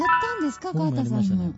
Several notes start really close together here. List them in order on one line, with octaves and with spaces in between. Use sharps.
B5 A6 E6 F#6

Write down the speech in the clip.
やったんですか、川田さんもりましたね。。